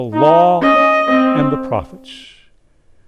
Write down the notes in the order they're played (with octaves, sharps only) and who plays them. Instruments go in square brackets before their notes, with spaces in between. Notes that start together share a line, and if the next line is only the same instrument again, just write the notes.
[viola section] D#4
[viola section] C#4 [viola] D#5
[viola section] C4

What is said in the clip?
law and the prophets.